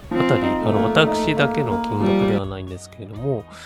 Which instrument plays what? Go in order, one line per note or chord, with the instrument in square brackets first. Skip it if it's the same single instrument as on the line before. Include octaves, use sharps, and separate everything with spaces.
[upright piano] F3 [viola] C4
[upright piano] D#4
[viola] A3
[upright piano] A#3
D#4
A#3
A#3
[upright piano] F3 [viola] G3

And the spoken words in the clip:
あたり、あの、私だけの金額ではないんですけれども、